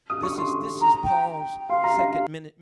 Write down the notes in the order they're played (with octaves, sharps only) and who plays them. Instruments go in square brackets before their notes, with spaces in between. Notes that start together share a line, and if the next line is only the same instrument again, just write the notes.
[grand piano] D#6
C#6
C6
[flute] A#5
G5
[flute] F5 [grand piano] C6
[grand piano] A#5
F5